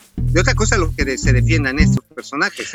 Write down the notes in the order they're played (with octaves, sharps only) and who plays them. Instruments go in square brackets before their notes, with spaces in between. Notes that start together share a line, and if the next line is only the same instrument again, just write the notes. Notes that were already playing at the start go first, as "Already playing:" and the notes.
[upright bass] E1
D4
F1 A#1
C3 G3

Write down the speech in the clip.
y otra cosa es lo que de- se defiendan estos personajes.